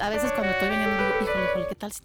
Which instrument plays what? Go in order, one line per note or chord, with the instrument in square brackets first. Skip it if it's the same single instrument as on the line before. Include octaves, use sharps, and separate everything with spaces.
[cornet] D4 [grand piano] D5
[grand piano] C#5
D5
[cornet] F#4
[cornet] G4 [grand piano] C#5
[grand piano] A4
B4
A4
[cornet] B4 [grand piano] D5
[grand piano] C#5
D5